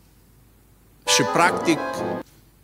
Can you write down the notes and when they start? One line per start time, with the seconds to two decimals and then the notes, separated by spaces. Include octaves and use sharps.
1.07 B4 D5 G#5 A5 B5
1.27 C4 G#4
1.42 F#2 A#2 F3 G3 A3 B3
1.62 A#2 C#4 E4 B5
1.77 C5 G#5
1.95 F2 G#2 B2 F3